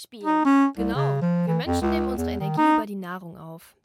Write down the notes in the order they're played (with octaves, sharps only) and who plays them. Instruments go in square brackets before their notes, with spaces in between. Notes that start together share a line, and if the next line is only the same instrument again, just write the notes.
[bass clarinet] D#4
C#4
C2
C#3
F3
E3
F2
C#2
E2
D#3
D#4